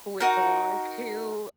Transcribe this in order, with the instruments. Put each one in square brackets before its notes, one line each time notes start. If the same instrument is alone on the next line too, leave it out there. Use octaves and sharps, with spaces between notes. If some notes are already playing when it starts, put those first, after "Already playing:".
[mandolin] D#4 F#4 A#4